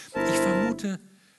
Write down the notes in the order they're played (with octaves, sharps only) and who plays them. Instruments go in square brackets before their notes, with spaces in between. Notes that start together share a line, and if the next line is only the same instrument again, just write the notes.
[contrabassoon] G1 [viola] E4 [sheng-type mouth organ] A#4 A5 [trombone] C5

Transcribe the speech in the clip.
Ich vermute,